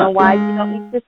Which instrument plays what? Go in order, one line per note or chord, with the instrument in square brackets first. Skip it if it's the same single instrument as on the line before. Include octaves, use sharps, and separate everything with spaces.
[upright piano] G#3 F5